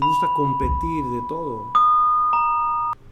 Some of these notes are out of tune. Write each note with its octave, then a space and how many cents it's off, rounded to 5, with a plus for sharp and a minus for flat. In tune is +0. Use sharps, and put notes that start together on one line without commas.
B5 -5
D#6 -25
A#5 +20